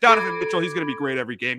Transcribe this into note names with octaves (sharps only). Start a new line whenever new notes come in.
A4 B5 D6 G#6 D7